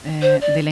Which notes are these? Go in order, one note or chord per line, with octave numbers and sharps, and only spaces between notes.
C5
D5